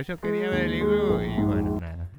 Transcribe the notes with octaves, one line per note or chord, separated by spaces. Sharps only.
G#3
D#2
G#3
A#1
G#2